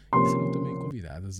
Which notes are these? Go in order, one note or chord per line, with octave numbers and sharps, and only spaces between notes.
C3 F3 A#3 C#4 C6